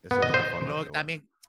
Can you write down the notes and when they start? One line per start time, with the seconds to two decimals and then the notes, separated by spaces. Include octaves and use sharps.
0.11 B3
0.22 D#5
0.34 C5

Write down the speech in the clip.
Esa es la Y forma. luego bueno.